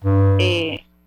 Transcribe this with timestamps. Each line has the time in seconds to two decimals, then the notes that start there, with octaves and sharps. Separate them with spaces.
0.04 G2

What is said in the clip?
eh,